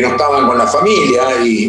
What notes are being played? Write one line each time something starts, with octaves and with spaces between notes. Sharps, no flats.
D6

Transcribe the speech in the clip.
no estaban con la familia, y